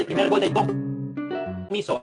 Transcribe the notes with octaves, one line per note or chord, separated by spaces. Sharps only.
B3 C#4 D4 F4 C#5 D5
C2 C#3
D4
F#4 A#4 E5
F#2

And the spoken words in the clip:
el primer gol del compromiso.